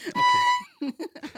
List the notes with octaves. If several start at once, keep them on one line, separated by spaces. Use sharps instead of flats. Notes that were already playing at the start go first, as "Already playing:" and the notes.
B5